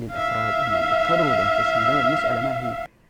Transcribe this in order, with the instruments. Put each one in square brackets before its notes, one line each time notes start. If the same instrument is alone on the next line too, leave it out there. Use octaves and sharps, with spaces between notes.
[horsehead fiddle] E5 F5